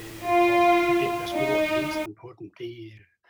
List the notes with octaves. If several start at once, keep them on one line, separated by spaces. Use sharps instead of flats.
F4
D#4